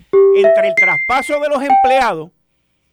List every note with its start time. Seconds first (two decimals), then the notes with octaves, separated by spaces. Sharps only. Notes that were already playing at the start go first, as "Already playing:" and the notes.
0.13 G4
0.44 E5
0.77 C7
1.70 G5